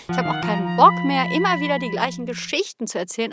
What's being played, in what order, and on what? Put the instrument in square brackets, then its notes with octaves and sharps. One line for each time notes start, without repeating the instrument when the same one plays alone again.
[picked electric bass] F3 [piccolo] F#5
[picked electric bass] D#3 [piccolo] F5
[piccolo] F#5
[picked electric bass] F3 [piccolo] A#5
[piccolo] A#5
B5